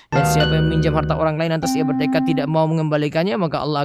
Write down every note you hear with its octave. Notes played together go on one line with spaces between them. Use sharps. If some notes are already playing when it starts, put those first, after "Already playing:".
D2 D#3 G3 B3 F5 A5
F#6
C4 G5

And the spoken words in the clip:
Dan siapa yang meminjam harta orang lain, lantas ia bertekad tidak mau mengembalikannya, maka Allah